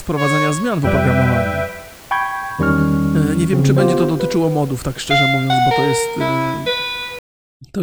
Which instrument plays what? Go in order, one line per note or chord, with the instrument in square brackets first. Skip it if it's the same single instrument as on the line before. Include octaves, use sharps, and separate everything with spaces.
[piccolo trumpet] C#5
[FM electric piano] F2 G3 D5 [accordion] B4 E5 G5
[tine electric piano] G5 B5 C#6 G6 G#6
E2 D#3 G3 C#4 C#6 F6
C#3 C4
B3 F4 G4 C5
B4
[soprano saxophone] F5
F#5
A#4
E4
B4